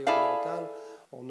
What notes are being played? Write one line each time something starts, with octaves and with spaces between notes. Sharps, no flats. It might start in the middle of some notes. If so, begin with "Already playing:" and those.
E4 G#4 A4 D5 F5